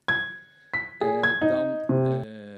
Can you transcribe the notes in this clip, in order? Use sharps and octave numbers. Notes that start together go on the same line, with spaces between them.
G#6
B6
G#4
G#6
D#4
C3